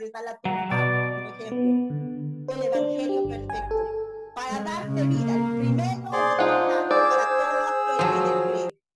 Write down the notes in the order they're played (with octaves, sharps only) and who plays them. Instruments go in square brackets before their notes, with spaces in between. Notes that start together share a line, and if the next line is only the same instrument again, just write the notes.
[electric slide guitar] F#3
[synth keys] B2 [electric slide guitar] D5
[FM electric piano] B3
D3
C5
D4
G4
G1
G#5
A4
[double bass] G#3
C#3
A#3
B2
[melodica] G#4 D5 C6 [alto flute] C5
[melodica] D4 [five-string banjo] D#4 F4 F#5
[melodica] G#4 E6 [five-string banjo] D5
[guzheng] F3 F#3 [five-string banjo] C5